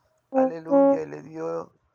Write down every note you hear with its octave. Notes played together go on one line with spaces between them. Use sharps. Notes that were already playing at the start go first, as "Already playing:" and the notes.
C4
C#4